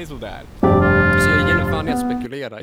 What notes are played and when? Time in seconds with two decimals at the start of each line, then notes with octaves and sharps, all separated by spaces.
0.63 F1 G2 G4 D5
0.81 F4
1.88 B3